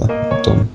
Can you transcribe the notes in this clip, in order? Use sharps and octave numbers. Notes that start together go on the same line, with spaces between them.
A#3 D#5
C#5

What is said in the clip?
Nem tudom.